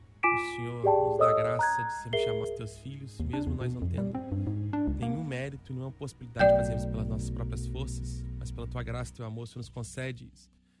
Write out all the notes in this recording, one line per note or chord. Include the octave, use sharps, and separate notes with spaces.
F4 G#5 D6 B6 D7 E7
G4 G#4 D5 G5 A5
A4 C#5 D#5 D#6 E6
A#5 F#6 G#6
G#4 A#4 E5 C7 G7
D#2
D4
E2
B2
F2
G3
C4
G2
G#2
D4
C#2
A#3
B1 F#3 A3 D5 G5 G6